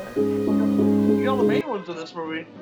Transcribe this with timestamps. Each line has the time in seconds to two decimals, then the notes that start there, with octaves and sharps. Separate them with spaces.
0.16 G#2 G#3 C#4 G#4
0.47 G#2 G#3 C#4 G#4
0.78 G#2 G#3 C#4 G#4
1.09 G#2 G#3 C#4 G#4
1.40 C#3 G#3 D#4 G#4